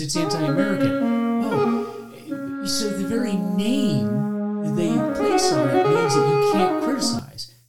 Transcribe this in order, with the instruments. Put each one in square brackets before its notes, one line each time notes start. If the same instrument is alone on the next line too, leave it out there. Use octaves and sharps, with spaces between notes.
[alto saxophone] D#4
G#4
D#4
C#4
C#4
C#4
A#3
C#4
A#4
G#4
A#3
C#4
G#3
A#3
D#4
C#4
G#4
F#4
F#4
D#4
C#4
F#4
G#4
A#4
G#4
D#4
F#4
D#4
D#4
C#4
A#3